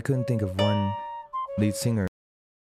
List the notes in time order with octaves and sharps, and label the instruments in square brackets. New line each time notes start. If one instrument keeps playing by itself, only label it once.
[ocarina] C#5
[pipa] D5 [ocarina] A#5
[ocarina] C6
C#5